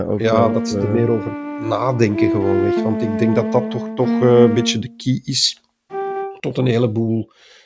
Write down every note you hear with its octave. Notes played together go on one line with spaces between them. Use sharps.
A#3
D4
E4
F4
A3
A#3
A#3
G4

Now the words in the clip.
ja, dat ze er meer over nadenken gewoon weg. Want ik denk dat dat toch, toch een beetje de key is tot een heleboel